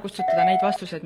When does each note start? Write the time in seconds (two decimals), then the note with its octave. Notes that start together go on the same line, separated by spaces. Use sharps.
0.19 F#5
0.28 E5
0.38 F#5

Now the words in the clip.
kustutada neid vastuseid,